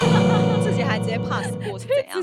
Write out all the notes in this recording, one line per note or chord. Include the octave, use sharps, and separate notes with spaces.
A1 E2 A#2 C#3 F#3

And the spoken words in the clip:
自己还直接 pass 过是怎样？